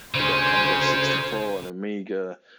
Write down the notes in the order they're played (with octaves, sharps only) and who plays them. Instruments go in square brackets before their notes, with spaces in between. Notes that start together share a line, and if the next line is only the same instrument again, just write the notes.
[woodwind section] D2 C5 [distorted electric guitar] C#3 C#4 [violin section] G#5 C6 G#6